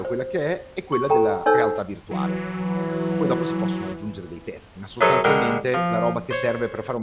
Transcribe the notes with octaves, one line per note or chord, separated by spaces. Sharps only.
C5
C#6
G4 A4 G5 A#5
D#4 A4 C5 C#5 G#5 E6
E3 F#3
F#2 F#3 G#4 A4 B4 C5
D3 G3 G#3 A#4 F#5 G5
F3
C5 C#5